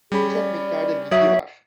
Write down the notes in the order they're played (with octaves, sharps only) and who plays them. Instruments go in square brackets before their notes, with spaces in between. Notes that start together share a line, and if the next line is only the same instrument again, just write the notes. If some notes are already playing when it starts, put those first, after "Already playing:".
[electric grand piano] G3 C#4 B5 [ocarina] G#4
[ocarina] D5
[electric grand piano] F#3 F#4 D#6 [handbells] C#5 E5